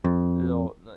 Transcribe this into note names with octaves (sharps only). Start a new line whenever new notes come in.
F2